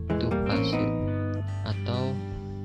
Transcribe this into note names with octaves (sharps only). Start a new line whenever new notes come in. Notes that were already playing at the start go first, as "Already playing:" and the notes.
E3 G#3
G3 A#3
A#3 C#4
B3 D#4